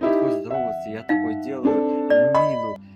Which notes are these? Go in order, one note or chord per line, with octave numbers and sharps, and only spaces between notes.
D#4 E4 G4
E5 F#5
D#4 F5
C4 D4 A4
D5
D#5 B5